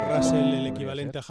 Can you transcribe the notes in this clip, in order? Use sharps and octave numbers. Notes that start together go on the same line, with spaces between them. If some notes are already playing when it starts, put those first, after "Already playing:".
Already playing: E5 A5
C3 E3 C4